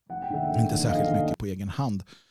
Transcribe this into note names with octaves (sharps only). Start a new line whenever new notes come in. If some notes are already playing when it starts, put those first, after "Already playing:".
F1 F#5
G5
D#2 D3 E5 F#5
F1
D#2 D3
F1 D#5 F5
D#2 D3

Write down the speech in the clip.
Inte särskilt mycket på egen hand.